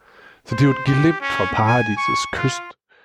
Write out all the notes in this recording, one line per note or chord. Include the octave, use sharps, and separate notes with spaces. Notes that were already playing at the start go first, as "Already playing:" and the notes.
C5
G4
C#4
G#5
C#6
F4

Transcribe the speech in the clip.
Så det er jo et glimt fra paradisets kyst,